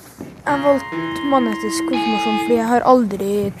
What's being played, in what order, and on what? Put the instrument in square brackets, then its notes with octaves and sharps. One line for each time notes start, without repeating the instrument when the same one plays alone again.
[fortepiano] C#3 [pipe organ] A#5 C6
[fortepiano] E3
[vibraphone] E4
[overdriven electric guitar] A4 G#5